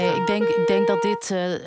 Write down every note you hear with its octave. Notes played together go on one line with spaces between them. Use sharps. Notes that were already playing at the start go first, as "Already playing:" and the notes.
Already playing: A#4
A#4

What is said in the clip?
Nee, ik denk, ik denk dat dit,